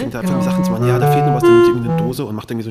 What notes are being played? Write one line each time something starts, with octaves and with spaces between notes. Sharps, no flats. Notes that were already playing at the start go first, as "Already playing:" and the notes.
F#3
B2
D3
F4
E3